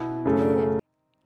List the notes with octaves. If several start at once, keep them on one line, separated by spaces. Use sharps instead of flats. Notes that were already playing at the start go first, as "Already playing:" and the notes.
Already playing: B2 B3 E4
F#2 C#3 A3